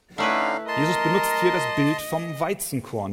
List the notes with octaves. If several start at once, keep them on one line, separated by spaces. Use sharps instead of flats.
D3 A3 C#4 D#4 E4 B4 F5
A#4 D#5 A5 C6